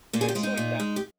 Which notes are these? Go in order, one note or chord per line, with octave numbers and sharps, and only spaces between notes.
A#2 A#3
G#4
G4
G#3 F4
D#4
A#2
G#3
G4